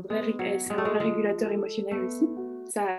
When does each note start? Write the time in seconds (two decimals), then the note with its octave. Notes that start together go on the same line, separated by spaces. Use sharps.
0.09 G#3 B3
0.39 F#3
0.55 F#4
0.70 G#3
0.78 A3
0.85 G#3
1.00 F3 G#3
1.46 A4
1.91 A3 B3
2.37 F#4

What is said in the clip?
vrai, c'est un vrai régulateur émotionnel aussi. Ça